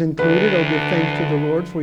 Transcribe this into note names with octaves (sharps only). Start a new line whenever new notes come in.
D2 D3 B4